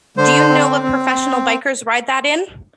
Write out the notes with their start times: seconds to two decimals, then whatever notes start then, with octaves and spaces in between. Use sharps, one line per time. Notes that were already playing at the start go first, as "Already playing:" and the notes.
0.17 D3 C5
0.50 C4
0.83 C4